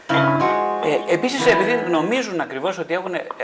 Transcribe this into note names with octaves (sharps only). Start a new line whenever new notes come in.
G2 C#3 C#4 E4
F3 G#3 F#4
E2 E3 B3